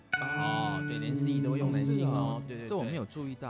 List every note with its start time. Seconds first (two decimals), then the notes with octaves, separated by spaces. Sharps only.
0.13 D3 F#5
1.07 C#3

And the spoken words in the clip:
哦，对，连司仪都会用男性哦，对对，这我没有注意到。